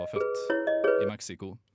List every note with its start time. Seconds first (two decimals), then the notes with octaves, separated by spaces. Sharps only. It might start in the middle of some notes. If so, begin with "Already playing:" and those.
Already playing: D#5
0.16 G#4 B4
0.50 E4 C#5
0.67 D#5
0.84 G#4 B4 C#5